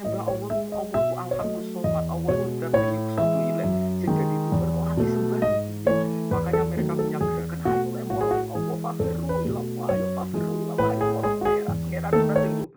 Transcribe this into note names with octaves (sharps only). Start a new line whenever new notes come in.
A2 D#5
C#5
G#3 E5
D#5
B2 E5
C#5
F#3 A3 D#5
E2 D#5
B2 G#3 C#5
A2 C#5
E3 G#3 E5
F#2
D#3 G#3
E2
B2 A3
G#2 D#5
E3 A3 C#5
E2 B4
A4
D#3 F#3 A3
A4
E2 G#4
B2 A3 F#4
A2 F#4
G#4
F#4
E3 G#3 G#4
E2 A4
B4
B2 A3
F#2 C#5
E3 G#3
A2 B4
G#4
G#3 G#4
F#4
G#4
E2
D#3 A3 A4
C#5